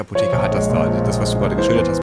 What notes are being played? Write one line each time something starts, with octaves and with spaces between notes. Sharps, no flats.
F3 C#5
A#1
G#3
A#2
F3
A#1
G#3
A#2
E3 C5
E2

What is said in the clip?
Apotheke hat das da. Das, was du gerade geschildert hast,